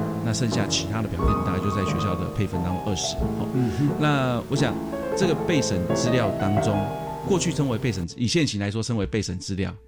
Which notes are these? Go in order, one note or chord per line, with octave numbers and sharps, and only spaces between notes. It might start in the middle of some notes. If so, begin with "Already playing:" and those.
Already playing: A1 G#2 E3 A3
G#1 F#2 C#3 E3
E1 E2 C#3 G#3 C#6
D#6
C#6
D#6
C#6
D#6
C#6
D#6
G#1 G#2 D#3 A3 C#6
D#6
C#6
C2 C3 D#3 A5
G#5
F#5
E5
A1 A2 G#3 A4
G#4
F#4
F#4
D#2 D#3 F#3 A3 F#4
C#2 C#3 E3 A3
C#5
C5
A4
A1 A2 G#3 G#4
A4
C5
A4
C5
C#2 C3 E3 A3 C#5
D#5
E5
F#5
C2 C3 D#3 E5
G#5
G#5
A5
E2 C3 D#3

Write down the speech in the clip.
那剩下其他的表现大概就在学校的配分当中二十，好，那我想这个备审资料当中，过去称为备审，以现行来说称为备审资料。